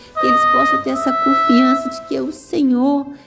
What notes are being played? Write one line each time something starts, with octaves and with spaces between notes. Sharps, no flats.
D#5
E5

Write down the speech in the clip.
Que eles possam ter essa confiança de que é o Senhor